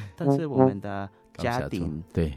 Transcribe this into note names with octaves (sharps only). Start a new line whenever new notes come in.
C#3
C3